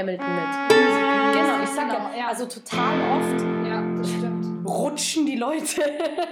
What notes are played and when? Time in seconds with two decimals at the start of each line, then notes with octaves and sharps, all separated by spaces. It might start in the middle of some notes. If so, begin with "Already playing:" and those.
0.20 C#4
0.70 A4
2.73 F3 A3